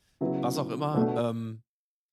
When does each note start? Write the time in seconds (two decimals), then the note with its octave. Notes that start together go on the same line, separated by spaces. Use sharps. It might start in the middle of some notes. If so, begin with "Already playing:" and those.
0.21 C#3 F#3 B3 E4
0.94 B2 A3 D4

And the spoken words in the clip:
was auch immer. Ähm,